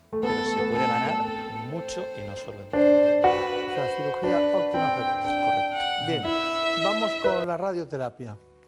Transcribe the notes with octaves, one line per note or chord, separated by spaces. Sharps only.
A3
B3 A4
A3
B3
C4 A4
A4
C5
D4 C5
F#4 B4
C5
D4 B4
C4 G5
D4 G5
F#5
E4 E5
B4